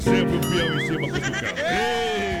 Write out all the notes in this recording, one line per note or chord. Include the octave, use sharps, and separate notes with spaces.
C#3 G3 A#3 F4 G4 A#4